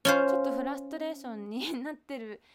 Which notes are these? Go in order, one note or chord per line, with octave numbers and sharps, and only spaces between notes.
C#4 F4 C5